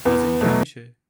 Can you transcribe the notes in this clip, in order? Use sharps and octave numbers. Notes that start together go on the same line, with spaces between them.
E2 B3
B2 F#3 A3